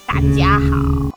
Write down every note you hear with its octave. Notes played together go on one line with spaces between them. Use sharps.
D#1 D2 C#3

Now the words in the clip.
大家好，